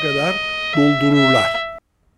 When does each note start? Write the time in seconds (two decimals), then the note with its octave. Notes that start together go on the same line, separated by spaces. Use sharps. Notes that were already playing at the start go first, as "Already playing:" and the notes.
Already playing: D#5
0.73 E5
1.14 E5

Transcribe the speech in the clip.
kadar doldururlar